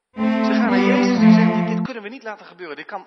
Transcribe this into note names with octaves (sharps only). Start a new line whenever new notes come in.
A3 C4
G3 B3
F3 A3